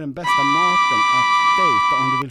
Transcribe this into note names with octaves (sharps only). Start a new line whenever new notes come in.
B5 D6